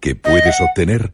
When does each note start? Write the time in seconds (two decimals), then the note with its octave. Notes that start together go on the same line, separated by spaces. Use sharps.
0.25 D#5
0.46 F#5